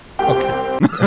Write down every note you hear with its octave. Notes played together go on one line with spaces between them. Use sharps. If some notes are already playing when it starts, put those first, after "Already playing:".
C2 G4 G5
C4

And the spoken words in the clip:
Okay.